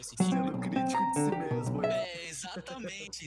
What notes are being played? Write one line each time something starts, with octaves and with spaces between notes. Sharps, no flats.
F#3
C4
B1
C4
A#5
D3
G4
B2
B1
E5